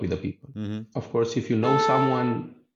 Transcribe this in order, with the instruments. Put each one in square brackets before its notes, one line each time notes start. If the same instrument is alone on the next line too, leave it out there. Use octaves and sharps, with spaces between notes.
[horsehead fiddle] A4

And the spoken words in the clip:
with the people. Mm-hmm. Of course, if you know someone,